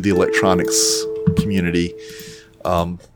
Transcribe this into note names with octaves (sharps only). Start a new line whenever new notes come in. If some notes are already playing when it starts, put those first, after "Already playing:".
E4 A4